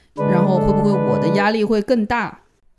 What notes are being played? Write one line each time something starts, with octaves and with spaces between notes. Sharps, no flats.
D3 G#3 D4 B4
A4
B4